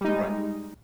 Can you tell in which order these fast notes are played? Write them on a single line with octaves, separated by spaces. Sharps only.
G3 D#4 G#3